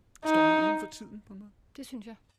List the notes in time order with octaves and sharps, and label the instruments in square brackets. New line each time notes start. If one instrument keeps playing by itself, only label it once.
[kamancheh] D#4